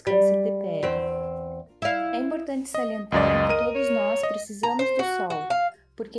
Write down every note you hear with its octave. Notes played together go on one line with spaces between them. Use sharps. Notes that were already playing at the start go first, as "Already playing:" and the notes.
G3
E2 C4
E4 F5
D#5
C#2 F#2 D5 D#5
A#4 D#7
C#5
D#5
A#5
C5
F#4
F#4
F5